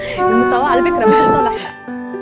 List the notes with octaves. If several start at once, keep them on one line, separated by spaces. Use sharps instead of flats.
F#4
F4
A4